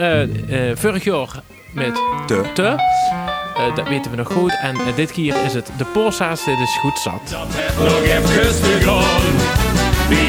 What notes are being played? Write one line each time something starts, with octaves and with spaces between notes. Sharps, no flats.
G#1 A2
A#3
B4
D3
A3
D4
C3
F#5
F3
D5
A#4
D#3
C#4
G3
G5 A6
B3 C6
C#4 G4
F4
A5 A#5
A#1 E2 D#3 G#3 A3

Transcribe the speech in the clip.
eh, eh, vorig jaar met Te. Te. Eh, dat weten we nog goed. En eh, dit keer is het de Porsa's. Dit is goed zat. Dat het nog even gegaan. Wie